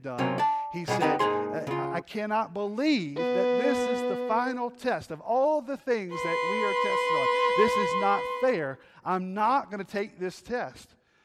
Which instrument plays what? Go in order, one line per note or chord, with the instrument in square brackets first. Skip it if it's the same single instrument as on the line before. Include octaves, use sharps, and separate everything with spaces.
[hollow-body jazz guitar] C3 F#3 A#3 C4 C#4
D5 A5
B2 G3 G#3 F4 G#4
B3 C4 D#4 G4 A#4 B4
G#3 A#3 D#4 G#4 C6
C#3 F4
[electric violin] B3 B4
[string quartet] B4 C6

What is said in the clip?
done, he said, uh, I cannot believe that this is the final test of all the things that we are tested on. This is not fair. I'm not going to take this test.